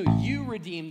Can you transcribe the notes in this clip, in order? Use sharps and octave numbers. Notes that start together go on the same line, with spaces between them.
A1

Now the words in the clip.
you redeem